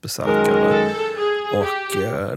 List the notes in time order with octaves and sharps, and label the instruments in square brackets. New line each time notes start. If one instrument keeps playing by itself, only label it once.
[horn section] F#2 D#3 G#3 [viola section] A#4
[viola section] A4
G#4
G4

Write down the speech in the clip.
besökare. Och eh,